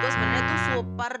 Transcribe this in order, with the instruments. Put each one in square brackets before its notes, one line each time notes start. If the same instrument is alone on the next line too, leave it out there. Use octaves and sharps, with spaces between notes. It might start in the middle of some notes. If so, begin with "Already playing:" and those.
Already playing: [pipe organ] A#2
[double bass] F2
F#2